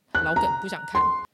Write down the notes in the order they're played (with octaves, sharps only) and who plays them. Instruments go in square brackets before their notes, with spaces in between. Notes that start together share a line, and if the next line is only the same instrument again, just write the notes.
[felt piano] F#6
A#5
C6